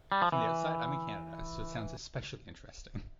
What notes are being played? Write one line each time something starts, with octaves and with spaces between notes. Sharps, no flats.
G3
F3
E3